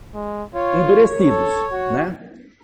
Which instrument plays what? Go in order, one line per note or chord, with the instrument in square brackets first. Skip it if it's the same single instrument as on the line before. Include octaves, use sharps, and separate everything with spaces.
[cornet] G#3
[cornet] F4 [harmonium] C#5
[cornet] A4
F#4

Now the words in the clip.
endurecidos, né?